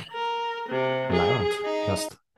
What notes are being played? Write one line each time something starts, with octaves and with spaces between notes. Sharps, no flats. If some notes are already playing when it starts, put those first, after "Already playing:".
A#4
C3
G#4
D#4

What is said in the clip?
Leihwand, Herst.